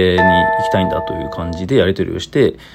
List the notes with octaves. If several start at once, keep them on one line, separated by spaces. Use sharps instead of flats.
A#4 E5 A5 A6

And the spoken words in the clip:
エに行きたいんだという感じでやり取りをして、